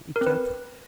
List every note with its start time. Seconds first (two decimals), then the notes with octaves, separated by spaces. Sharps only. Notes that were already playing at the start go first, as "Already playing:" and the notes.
0.16 A#4
0.21 C4
0.26 B4